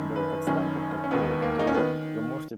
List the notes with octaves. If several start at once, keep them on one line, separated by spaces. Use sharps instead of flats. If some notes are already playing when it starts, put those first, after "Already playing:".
Already playing: F#1 F#2 D#3
B4
F#1 F#2 D#3 C#4
C#4
E1 D#2 D#3 B3
A#3
D#4
C#4
D#3 B3